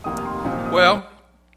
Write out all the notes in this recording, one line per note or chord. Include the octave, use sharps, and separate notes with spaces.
F1 D#2 D#3 A#3 D#6
D#6
C6
A#2 F3 C4 D#4
D#6
D#6